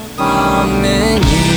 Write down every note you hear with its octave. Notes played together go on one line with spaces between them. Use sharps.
D#3 G3 C#4 D#6
D#3 G3 C#4
A#2 G#3 D#4